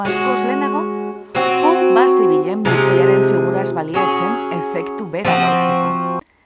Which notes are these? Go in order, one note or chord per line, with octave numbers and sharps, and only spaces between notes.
G#3 C#4 F#4
F#3 C4 F#4
C3 F3 G#3 D#4
F#3 C#4 G#4
F3 C4 F#4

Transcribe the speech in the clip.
askoz lehenago, Pou bazibilen bufoiaren figuraz baliatzen efektu bera lortzeko.